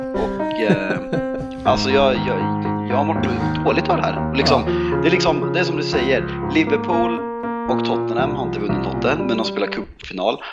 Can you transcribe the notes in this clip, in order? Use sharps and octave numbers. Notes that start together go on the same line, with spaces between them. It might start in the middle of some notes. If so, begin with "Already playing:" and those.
Already playing: C4
G3
D#4
D#4
C4
C4
C4
G#2
G#2
D#3
G#2
G#2
G#2
D#2
D#3
D#2
D#3
D#2
D#2
F3
C#3
F3
C#3
F3
C#2
F3
G#2
A#3
A#3
A#3
A#3
A#2
A#2
C2
F3
C2
A#2
G3
G3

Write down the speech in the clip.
Och, eh, alltså jag, jag, jag har mått dåligt av det här. Och liksom, det, är liksom, det är som du säger, Liverpool och Tottenham har inte vunnit något än, men de spelar cupfinal.